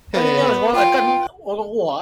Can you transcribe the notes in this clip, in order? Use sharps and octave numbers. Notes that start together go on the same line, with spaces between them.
B3
F4 G5